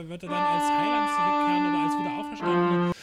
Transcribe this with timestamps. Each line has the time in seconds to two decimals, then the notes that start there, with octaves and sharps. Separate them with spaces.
0.29 D4
2.40 F3